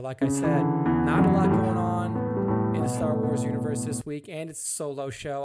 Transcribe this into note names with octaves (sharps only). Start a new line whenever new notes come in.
C#3
E3
D3
E2 E3
E3
F#2 F#3
G3
A2 A3
B3
A3
G3
A2 A3
B2 B3
B3
A2 A3
B2 B3